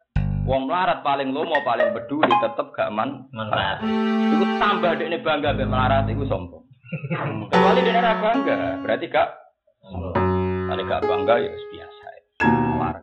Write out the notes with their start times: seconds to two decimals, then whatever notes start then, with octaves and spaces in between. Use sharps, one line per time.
0.16 G1
1.55 A#6
1.80 D5 D#5
2.31 G#5 C6
3.82 A3 G4
5.43 G#1 C#2
7.53 F#3 G4 A4 B4 A5
8.34 C#4
10.15 F#2
11.02 G#4
12.40 D#2 B2 A#5 G#6 E7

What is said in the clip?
Wong melarat paling lomo paling peduli tetep gak man. Mengerti. Iku tambah dekne bangga mbek melarat iku sombong. Kecuali dia ora bangga, berarti gak Sombong. Kalau gak bangga ya biasa. Melarat.